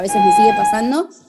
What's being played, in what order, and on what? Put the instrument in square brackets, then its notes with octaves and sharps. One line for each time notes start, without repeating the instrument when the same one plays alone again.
[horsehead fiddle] G#5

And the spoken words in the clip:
veces me sigue pasando,